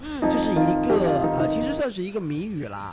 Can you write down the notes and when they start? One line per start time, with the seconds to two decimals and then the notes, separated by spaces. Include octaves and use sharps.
0.22 F2 D#4
0.56 D#3 F4
0.90 F2 G4
1.06 F4
1.24 D#3 D#4
1.40 D#4